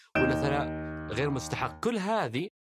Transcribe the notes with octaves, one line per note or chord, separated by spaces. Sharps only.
D#2 D#4 G6 D7 E7